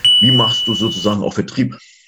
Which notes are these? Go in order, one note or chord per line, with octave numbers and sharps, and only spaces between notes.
F#7